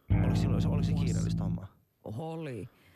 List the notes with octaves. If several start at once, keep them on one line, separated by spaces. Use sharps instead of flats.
A1 G2